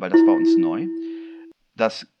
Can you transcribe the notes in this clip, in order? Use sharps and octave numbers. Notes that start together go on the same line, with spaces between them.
E4